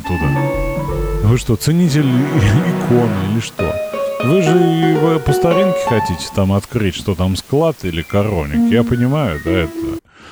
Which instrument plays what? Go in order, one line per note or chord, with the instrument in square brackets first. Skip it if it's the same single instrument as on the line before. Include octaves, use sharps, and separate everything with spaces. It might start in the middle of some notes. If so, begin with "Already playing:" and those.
[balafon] C#4 G#5 [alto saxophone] A5
[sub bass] C#3 [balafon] A#3 D4 F4
[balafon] E4 B4 A#5 [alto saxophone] C#5
[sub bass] E1
[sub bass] D3 [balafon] E3 B5
[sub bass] G1 [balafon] D3 F4 C5 [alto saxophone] A4
[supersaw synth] B2 D#3 E3 F#3 B3
[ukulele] D#5
C#5
D#5
F#4
F#4
A#4
F#4
C#5
A5
[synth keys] D7
C7
A#3
F#6
D#6
A#6
E4
F4